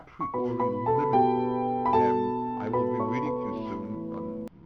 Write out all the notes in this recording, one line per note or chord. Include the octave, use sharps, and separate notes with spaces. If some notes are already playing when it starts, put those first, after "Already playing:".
C#6
B2 B4 B5
B4 B5
A4 A5
B2 G4 G5
B5
B2 A4 A5
B2 B4 B5
C#5 C#6
B4 B5
A2
E3